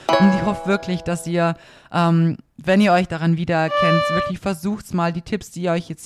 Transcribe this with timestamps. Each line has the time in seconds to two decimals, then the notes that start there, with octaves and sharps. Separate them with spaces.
0.09 E3 C#5
3.70 D5